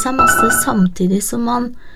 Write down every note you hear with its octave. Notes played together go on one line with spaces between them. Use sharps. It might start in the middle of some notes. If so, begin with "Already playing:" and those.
Already playing: E6
E6
F#6
E6
F#6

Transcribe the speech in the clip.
seg masse samtidig som man